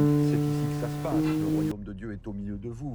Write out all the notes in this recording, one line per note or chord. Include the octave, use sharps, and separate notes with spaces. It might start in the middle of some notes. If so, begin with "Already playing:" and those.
Already playing: D3
D#3
D#3